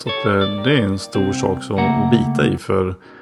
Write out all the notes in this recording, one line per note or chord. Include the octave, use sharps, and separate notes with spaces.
A4 C#5
D5
C2 C4
C#3 A3 A#3 F#5 A#5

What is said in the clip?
Så att, eh, det är en stor sak som, att bita i för